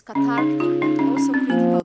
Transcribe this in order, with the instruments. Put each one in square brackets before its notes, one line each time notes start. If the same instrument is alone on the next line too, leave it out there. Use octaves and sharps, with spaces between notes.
[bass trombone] C#3 [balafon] C#4
[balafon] D#4
F4
D#4
C#4
C#4
C4
[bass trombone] F3 [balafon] A#3